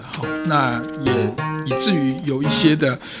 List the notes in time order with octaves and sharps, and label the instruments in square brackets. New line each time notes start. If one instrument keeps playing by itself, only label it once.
[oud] D#3
G#2 F#4 G4
D#3
C4 G4
D#2 C#3 G#3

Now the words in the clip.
好，那也以至于有一些的